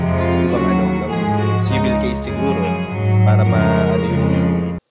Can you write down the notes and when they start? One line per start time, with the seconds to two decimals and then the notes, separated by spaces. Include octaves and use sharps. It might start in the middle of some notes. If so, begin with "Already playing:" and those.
Already playing: F2 C3 F3 G#3
0.18 F4
0.48 D#2 C#3 F#3 F#4
1.07 G#2 F3 G#3 G#4
1.38 F#4
1.66 C#2 C#3 G#3 D#4
2.26 F#2 C#3 F3 G#3 G#4
2.86 G#2 F#3
3.45 F2 C#3 F3 G#3 A#4
4.05 F2 C#3 F3 G#3